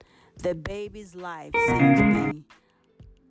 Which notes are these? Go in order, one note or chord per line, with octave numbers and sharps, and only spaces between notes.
A#4
B2
C#3
G#3
G#2